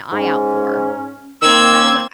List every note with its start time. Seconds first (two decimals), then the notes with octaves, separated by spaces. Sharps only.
0.12 G#2 C#4
1.42 D#3 A#3 C4 E6 G#6